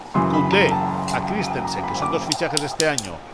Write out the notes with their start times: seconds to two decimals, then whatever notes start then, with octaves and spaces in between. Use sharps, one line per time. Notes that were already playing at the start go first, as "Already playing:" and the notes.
0.14 F#2 C#3 E3 C6
0.33 B5
0.52 A#5
0.71 A5
1.65 A#5
1.83 B5
2.02 D6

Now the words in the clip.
Koundé, a Christensen, que son dos fichajes de este año,